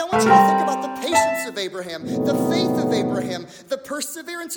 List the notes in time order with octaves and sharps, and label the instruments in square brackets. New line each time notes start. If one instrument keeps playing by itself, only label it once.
[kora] A3 B4 [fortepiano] F5
[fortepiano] G3 [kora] C4 A#4
[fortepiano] E5 A5
[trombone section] F2 A2 C3 D#3 F#3 B3